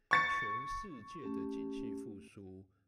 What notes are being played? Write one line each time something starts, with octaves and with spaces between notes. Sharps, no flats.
C#6 A6 C#7
A3 C#4 G4